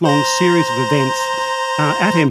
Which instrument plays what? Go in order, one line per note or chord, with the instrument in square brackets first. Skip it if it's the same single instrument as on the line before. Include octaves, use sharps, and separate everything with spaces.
[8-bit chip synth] C5 A#5